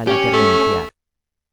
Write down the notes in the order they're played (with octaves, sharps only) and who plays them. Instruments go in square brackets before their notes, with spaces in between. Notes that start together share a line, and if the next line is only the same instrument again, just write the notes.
[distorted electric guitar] C#4 [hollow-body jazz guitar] G4
[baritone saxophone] A3